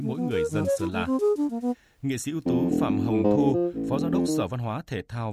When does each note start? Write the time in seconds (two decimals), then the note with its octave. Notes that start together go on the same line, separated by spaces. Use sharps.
0.01 A3
0.16 B3
0.32 A#4
0.50 D#3
0.66 C#5
0.80 E4
0.92 A3
1.06 C4
1.20 G#4
1.37 D4
1.50 A#3
1.62 B3
2.46 F2
2.70 E1
2.87 F1
3.10 A2
3.24 G#2
3.37 D2
3.53 F3
3.74 A1
3.91 E1
4.12 F2
4.28 D#3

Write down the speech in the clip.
mỗi người dân Sơn La. Nghệ sĩ ưu tú Phạm Hồng Thu, Phó Giám đốc Sở Văn hóa Thể thao